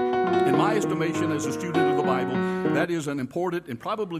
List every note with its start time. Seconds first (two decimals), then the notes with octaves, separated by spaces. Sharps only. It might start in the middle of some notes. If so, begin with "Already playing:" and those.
Already playing: B3 F#4
0.13 F#4
0.24 F#3 F4
0.33 F#4
0.53 D#3 F4
0.83 D#3
1.14 G#2
1.44 A#3
1.74 C#4 F#4
2.04 F#3
2.34 F#3
2.65 D#3